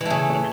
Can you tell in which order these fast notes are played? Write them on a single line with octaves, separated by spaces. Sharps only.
E3 A3 C#3